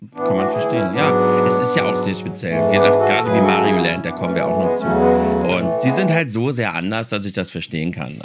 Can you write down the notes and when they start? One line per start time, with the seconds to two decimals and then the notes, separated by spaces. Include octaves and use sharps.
0.14 A2 E3 B3 D4
0.34 D4 F#4
0.54 E4 G#4
0.73 C#4 E4
0.92 G#2 F#3 B3 D4
1.69 G#2 F#3
2.47 G#2 E3 A3
2.73 B3 D4
2.99 F#4 A4
3.24 F#2 C#3 F#3 G#4 B4
3.44 F#4 A4
3.56 F#4
3.63 E4 G#4
3.77 F#4
3.83 C#4 E4
4.01 F#2 E3 B3 D4
4.21 A3 C#4
4.40 A3
4.60 G#3 B3
4.79 E2 C#3 F#3 A3 C#4
4.99 G#3 B3
5.18 A3
5.38 G#3
5.57 A2 E3 A3
5.82 G#3 B3